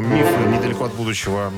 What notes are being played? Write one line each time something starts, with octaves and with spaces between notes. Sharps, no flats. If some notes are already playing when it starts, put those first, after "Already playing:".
C3
A2
D3
F3
G2